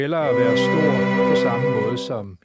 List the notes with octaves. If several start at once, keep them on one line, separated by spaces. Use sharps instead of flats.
C3 G3 B4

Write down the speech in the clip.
hellere være stor på samme måde, som